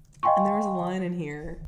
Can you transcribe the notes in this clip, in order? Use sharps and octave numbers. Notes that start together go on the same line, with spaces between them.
D#5 F5 G5 G#5 C6 C#6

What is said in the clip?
And there was a line in here.